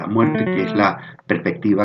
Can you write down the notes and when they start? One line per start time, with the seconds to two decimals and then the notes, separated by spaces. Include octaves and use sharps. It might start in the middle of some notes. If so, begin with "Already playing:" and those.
0.23 D#3
0.35 A3
0.46 F#3
0.58 A3